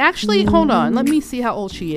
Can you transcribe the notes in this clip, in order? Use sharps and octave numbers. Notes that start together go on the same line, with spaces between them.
G#3
A#3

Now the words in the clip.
actually, hold on, let me see how old she